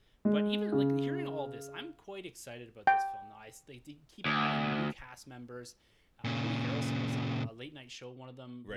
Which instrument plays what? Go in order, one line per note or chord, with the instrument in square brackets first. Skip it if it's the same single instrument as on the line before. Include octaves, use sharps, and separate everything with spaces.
[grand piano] G#3
C#3
[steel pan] G5
[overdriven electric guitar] D2
[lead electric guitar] A#2 C#3